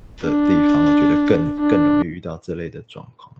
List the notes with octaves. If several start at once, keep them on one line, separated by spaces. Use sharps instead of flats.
D4
D4